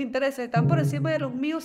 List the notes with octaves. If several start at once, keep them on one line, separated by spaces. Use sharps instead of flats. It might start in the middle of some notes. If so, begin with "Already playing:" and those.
D#3
C#3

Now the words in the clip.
intereses están por encima de los míos,